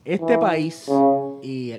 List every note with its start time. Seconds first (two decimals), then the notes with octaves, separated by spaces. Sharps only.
0.20 E3
0.88 C#3